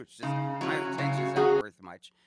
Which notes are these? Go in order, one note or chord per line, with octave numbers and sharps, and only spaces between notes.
C#3 D#4
F#3 C#4 E4 F#4
C#3 E4
F#4
F#3 C#4 F#4 G#4